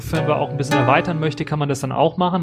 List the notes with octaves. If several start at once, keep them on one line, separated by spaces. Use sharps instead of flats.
B2 F#3
D4 G#4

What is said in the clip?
Firmware auch ein bisschen erweitern möchte, kann man das dann auch machen.